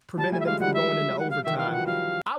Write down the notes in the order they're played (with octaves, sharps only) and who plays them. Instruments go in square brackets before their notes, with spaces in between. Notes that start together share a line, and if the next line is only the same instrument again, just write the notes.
[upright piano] F3 G3 [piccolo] A5
[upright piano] G3 A3 [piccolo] G#5
[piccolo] E5
[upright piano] F#3 G#3 [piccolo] F5
[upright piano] F3 G3 [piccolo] F#5
[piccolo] E5
F#5
F5
[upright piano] D#3 [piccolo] E5
[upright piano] E3 [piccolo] F5
[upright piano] F3
[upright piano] F#3 [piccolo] F#5
[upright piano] F3 G3 [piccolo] F5